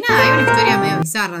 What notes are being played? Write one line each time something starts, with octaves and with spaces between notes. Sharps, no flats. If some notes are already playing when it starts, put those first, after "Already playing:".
A#2 A4
C5
A#2
A#2 C5
A#4
A#2
A4
C3 G4
D#3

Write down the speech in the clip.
nada, hay una historia medio bizarra